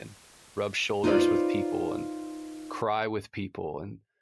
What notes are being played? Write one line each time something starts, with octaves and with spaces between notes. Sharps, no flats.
D#4 F4 B4 C5 D5